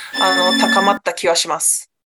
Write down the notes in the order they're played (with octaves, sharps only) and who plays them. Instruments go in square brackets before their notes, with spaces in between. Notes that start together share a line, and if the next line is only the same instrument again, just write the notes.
[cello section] A#3 C#4 [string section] A6